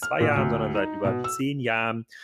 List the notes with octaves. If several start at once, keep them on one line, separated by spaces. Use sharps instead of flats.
F6
A#2
D2
D#4
B2
E6